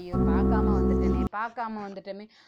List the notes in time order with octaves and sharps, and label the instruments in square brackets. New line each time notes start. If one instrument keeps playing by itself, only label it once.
[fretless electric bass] C2 [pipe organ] B3 F#4 A4